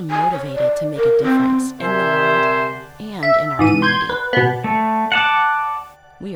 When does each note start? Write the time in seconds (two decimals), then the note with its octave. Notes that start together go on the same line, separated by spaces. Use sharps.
0.10 G#5
0.32 C#5
0.55 D5
0.97 A#4
1.23 C4
1.80 C3 G3 A#4 C5 E5 G#5
3.23 E5
3.59 G#2 E3 D#7
3.82 C6 G6 G#6
4.09 B4
4.33 B2 B3
4.64 A3
5.12 F#5 A5 D6